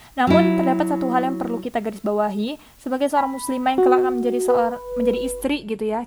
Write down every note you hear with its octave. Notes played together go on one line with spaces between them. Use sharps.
F#3 E4
B5
F#4
B4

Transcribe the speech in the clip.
Namun terdapat satu hal yang perlu kita garis bawahi sebagai seorang muslimah yang kelak akan menjadi seorang menjadi istri gitu ya.